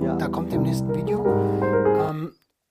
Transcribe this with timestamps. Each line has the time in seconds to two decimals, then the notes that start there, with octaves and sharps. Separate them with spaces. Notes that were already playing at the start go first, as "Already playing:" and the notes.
Already playing: E2 E3 G3
0.52 C2 C3 G3
0.89 A#4
1.07 G#4
1.25 G#2 G3 A#4
1.62 C5
1.73 A#4
1.85 G#4